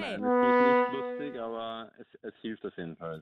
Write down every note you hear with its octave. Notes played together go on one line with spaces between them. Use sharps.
B3